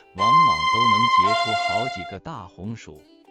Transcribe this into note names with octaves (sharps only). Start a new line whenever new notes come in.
C6
F5